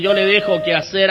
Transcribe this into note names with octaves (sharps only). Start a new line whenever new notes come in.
D#5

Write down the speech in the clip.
yo le dejo que hacer